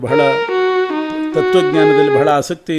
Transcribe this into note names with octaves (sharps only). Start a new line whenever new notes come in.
A#4
F#4
D#4
F#4
G#4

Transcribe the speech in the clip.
ಬಹಳ ತತ್ವಜ್ಞಾನದಲ್ಲಿ ಬಹಳ ಆಸಕ್ತಿ